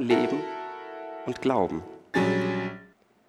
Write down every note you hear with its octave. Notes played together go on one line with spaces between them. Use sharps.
E4 F#4 A4 A#4
A#1 F#3 G3 C#4 G#4 A6